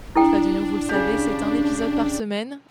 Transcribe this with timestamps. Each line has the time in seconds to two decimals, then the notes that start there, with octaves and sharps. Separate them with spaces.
0.16 D4 E4 A4 G5
0.89 C#3 G4